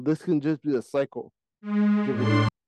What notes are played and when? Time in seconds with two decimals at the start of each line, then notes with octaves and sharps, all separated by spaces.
1.61 G#3
2.11 A2 D4 C6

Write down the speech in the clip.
this can just be a cycle given